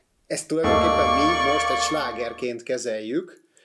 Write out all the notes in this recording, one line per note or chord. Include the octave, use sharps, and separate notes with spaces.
D#2 A3 A#3 D5 C#6 D6